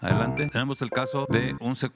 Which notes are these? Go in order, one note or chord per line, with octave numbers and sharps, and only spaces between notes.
C2
D7
C5
C#2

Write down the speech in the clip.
Adelante. Tenemos el caso de un